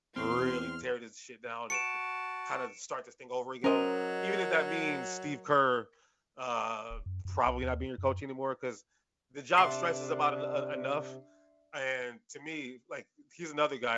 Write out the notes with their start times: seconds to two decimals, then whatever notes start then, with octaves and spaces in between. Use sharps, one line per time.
0.16 E2 C4 C6 F6
1.70 F#4 A5 C#7 D7 E7
3.64 F#3 C#4 A#4 C5 D#5
6.90 D1
7.06 F#2
7.25 F#2
7.47 C2
7.63 D#2
7.98 F#2
9.58 C3 D4 E5 C6 C7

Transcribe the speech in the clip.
really tear this shit down and kind of start this thing over again. Even if that means Steve Kerr uh, probably not being your coach anymore because the job stresses him out en- enough. And to me, like he's another guy.